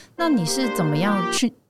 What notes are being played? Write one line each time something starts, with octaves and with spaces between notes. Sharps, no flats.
A#3 C5
A#3
G4
D4 C5
A#3
A#3
F3 G4
A#4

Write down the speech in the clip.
那你是怎么样去